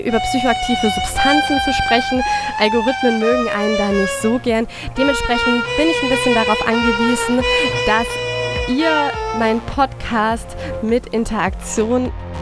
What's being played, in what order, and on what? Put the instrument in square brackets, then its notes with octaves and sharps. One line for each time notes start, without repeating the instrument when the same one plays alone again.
[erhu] F#5
G5
G5
G#5
A5
G5
D#5
D5
C#5
A#4
A#4
B4
A#4
B4
B4
B4
A#4
A4